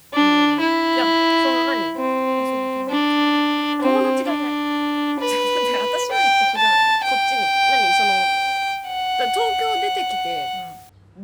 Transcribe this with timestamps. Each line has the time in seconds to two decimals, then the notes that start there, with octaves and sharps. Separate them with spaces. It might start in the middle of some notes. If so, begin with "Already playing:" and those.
0.13 D4
0.60 E4
1.97 C4
2.89 D4
3.81 C4
4.28 D4
5.20 B4
6.11 G5
6.57 A5
7.04 G5
8.88 F#5